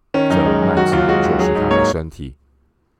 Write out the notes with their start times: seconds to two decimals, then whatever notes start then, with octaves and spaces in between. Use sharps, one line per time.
0.14 D#3 C#4
0.30 F#2 D#4
0.45 G#3
0.62 F#2
0.77 D#3 F#4
0.92 D#2 F4
1.09 G#3 F#4
1.23 D#2
1.39 F#3 G#4
1.55 G#2
1.71 A#3 C#5